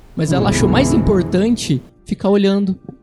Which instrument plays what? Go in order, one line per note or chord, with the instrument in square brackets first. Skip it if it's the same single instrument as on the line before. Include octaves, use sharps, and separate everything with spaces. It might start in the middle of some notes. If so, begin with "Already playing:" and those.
[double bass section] A#1 F2 B2 D3 E3 G#3